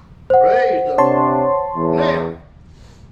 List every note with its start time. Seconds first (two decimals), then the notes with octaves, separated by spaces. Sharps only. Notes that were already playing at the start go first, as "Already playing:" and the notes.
0.30 C5 F#5
0.98 C3 D4 C#5 A5 C6
1.76 E2